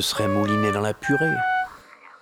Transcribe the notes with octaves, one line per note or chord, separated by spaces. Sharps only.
C#5
D5
G5
F#5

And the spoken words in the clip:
serait mouliner dans la purée.